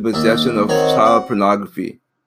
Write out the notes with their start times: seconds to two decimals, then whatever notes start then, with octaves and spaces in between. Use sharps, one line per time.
0.13 D#2 E5
0.69 D#3 C4 F#4 C#5 A#5
1.05 F#5